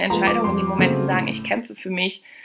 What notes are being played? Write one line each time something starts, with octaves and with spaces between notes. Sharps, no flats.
F3 G#3 B3 A#5
D6
F2 C6
C#3 F#3 A3 C4
A2